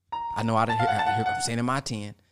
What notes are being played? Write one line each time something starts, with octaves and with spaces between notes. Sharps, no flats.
A#5
A5
F5
F#5
A5
F#5
F#5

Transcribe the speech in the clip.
I know to, here, uh, here I'm sending my 10.